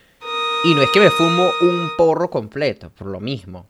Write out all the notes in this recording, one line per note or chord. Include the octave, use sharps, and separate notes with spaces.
A#4 D#6